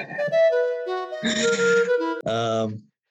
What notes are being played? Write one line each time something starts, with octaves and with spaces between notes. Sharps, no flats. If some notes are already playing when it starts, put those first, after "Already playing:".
D5
E5
B4
F#4
D#5
A#4
A#4
B4
E4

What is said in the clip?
um,